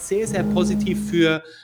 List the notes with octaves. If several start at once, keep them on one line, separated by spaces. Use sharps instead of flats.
C#2 C3 D#3 G#3